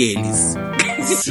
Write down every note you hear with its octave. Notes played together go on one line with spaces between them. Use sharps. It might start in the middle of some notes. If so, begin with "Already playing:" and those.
A2
E2
G3
A#4
F5
G3